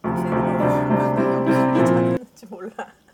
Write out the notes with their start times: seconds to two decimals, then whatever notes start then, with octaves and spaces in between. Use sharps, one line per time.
0.04 D2 C3 F3
0.32 D2 C3 F3
0.60 D2 C3 G3 D4
0.89 D2 C3 G3 D4
1.17 C3 G3 C4 E4
1.46 C3 G3 C4 E4
1.75 A#2 F3 C4 E4